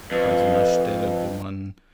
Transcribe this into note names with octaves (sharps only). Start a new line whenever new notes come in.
F2 B4